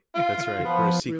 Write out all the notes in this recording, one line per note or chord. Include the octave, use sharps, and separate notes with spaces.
F4
F3 B3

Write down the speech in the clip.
That's right. We're a secret